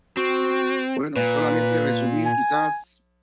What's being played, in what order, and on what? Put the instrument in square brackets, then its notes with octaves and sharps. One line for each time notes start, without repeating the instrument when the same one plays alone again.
[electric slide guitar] C4 [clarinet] F#4
[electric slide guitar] A#2 [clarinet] B4
[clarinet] G#5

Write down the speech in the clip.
Bueno, solamente resumir quizás